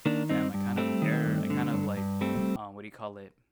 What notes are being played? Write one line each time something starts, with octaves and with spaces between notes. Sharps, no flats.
D#3 A#3 D4
G2 C4 D#4
G2
G3 A3 C4
D#3
G2
D3
G2
G2
G3 A3 C4